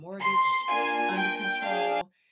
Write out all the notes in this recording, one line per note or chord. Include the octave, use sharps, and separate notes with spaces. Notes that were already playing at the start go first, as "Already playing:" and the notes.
C6
A#3 D4 F4 G#5
G5
D4 G#4 F5